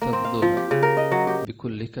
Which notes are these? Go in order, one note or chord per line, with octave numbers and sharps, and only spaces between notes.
A#3
C4
F5
F3
G4
C#3
A#4
D#5
F#3
G4